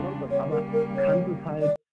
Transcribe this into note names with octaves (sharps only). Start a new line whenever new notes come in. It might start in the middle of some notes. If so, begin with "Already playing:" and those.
Already playing: E2 C#3 G3 D4 F4
C#3 G3 A#3 C#5
A#4
A#4
C#5
D5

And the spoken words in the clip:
sonst was. Aber du kannst es halt